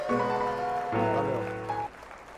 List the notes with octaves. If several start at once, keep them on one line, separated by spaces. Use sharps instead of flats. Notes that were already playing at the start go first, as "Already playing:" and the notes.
B2 G#3 B3 C#6
B5
A5
B5
A2 F#3 B3
G#5